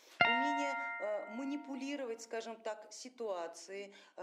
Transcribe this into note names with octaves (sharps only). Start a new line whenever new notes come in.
F5 A#5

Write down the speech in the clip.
умение манипулировать, скажем так, ситуации,